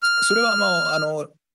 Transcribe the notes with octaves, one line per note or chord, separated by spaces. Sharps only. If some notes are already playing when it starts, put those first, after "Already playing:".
F6